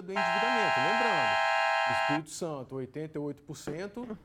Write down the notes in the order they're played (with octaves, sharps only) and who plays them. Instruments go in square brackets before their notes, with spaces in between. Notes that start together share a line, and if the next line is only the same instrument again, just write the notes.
[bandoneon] E5 G5 G#5 A#5 C6 F6